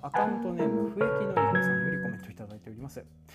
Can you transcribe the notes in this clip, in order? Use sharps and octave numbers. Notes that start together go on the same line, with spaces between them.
B4 F#5 G#5 A5 B5
A#3
G#3 A3 E4 A#4
C#3 A4 B4 C#5 F6
G#2 A#4 C#5 G#5 A#5 E6
C#3 F#3 B4 G#6